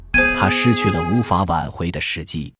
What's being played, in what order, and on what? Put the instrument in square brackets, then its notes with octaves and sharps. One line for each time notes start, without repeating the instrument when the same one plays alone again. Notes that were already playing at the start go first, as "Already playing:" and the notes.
[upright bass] B3 [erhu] G#4 [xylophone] C5 G#6 [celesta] D#7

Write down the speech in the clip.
他失去了无法挽回的时机。